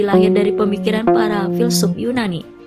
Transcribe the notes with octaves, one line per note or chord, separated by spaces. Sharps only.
F#3
F3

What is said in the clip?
lahir dari pemikiran para filsuf Yunani.